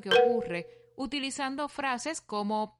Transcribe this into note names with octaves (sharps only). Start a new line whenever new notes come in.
A#4 B4 F#5